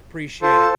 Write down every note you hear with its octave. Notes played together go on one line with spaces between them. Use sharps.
F4 A4 C5